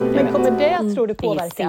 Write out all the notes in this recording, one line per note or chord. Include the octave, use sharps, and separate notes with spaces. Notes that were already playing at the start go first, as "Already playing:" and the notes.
Already playing: B2 A3 C4 G4 B4
F#4